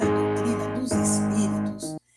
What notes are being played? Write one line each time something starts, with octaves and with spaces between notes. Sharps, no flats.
G#1 G#2 G#3 D#4 G#4
G#1 G#2 D#3 G#3
D#3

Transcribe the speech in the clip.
a doutrina dos espíritos,